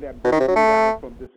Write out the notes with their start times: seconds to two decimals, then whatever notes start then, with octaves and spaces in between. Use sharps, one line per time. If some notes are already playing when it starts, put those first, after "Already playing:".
0.24 B2
0.32 D#3
0.40 C3
0.48 F#3
0.56 A3